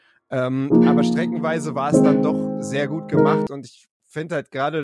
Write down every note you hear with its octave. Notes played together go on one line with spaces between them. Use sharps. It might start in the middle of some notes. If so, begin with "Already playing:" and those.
F3 A#3 D#4 G#4
D#3 G#3 C4
D#3 G#3 D#4 A#4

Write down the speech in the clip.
Ähm, aber streckenweise war es dann doch sehr gut gemacht und ich finde halt gerade